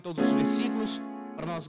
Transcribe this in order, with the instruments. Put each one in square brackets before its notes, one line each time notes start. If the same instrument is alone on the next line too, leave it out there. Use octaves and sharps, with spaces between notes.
[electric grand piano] A3 B3 C#4 F4 G#4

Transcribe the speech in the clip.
todos os versículos, para nós